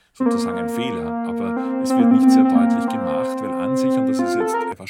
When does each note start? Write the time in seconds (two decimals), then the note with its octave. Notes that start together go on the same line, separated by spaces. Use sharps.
0.20 C4
0.26 A#3
1.57 C4
1.90 C4
2.00 A#3
2.11 C4
2.23 C4
2.45 C4
2.55 A#3
2.88 C4
4.19 F4
4.40 A4
4.54 A#4